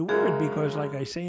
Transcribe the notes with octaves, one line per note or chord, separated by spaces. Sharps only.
F#2 C#3 G#3 F#4 G#4 A#4